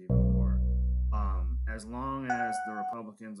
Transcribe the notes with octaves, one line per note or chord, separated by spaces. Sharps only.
B1
F#5